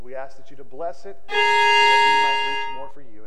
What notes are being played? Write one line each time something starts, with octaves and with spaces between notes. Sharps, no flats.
G#4 A#5